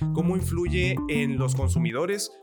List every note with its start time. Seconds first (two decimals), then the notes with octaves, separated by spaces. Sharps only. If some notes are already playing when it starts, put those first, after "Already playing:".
0.02 D#3
0.19 F3
0.39 F1
0.67 D2
0.83 C3
0.98 D4
1.15 A#3
1.38 C3
1.62 F2
1.76 E3